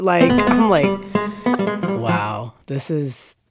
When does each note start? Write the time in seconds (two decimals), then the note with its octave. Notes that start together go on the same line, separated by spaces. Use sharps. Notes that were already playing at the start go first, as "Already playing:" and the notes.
0.21 C4
0.29 B3
0.38 G#3
0.47 B3
0.83 G3
1.15 G#3
1.46 B3
1.59 G3
1.67 G#3
1.83 F3
1.88 G3
2.09 F3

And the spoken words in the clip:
Like, I'm like, wow, this is,